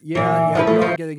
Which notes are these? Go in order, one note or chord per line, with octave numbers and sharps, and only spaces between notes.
A#2 E3
F3 E4 B4
A3
F3